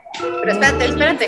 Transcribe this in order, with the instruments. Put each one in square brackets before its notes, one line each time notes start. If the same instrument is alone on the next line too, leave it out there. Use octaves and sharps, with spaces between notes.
[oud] F4 B4 [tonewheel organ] E6
[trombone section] D#2 [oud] A4